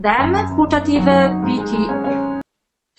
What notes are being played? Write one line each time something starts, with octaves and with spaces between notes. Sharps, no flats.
F#2
F#2
F#2
F#2
D#4
F#3
F#3
D#4
G#2
G#3
G#3
C#4
C#4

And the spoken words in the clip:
them, putative PT4,